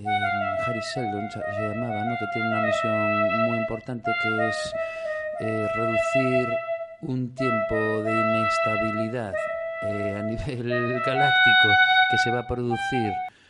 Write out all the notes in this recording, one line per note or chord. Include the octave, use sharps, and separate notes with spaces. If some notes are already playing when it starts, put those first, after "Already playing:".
F#5
F5
E5
E5
E5
F#5
F5
D#5
E5
E5
F#5
F5
F5
E5
D#5
E5
F5
D#5
E5
D#5
F5
E5
E5
D#5
E5
D#5
E5
D#5
E5
F#5
G5
F#5